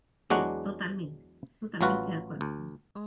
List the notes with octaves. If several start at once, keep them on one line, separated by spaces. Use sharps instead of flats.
E2 F#3 G#3 D4 F#4 F#5
A1 F#3 F4 F#4 B4
D2